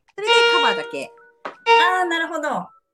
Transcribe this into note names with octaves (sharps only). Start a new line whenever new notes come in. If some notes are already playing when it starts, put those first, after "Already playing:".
A#4
A#4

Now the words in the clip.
それでカバーだけ。ああ、なるほど。